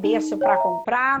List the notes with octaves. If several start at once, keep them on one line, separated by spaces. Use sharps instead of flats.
D#4
C#5 G5 A#5
E5 A#5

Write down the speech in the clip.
berço para comprar,